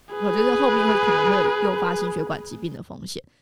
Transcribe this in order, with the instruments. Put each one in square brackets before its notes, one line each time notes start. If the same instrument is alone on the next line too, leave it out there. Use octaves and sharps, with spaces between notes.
[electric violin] G#4 B4